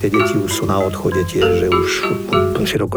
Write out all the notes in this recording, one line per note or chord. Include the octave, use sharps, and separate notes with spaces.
F#4
G#3 F4 G4
E4
G3
E3
A3 G4 A4
E4 F#4 G#4
G3 F4 G4
G#3 F#4 G#4